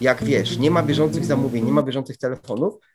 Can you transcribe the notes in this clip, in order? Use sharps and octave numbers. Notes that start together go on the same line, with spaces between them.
A#2 A3
A#2 F#3
A#2 F3
A#2 D#3
A2 D#3
A2 D#3
A2
E3
A2 F3
B2 B3
B2
B2 A3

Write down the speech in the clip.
jak wiesz, nie ma bieżących zamówień, nie ma bieżących telefonów,